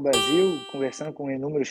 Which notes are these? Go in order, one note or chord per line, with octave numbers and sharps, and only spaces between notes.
G4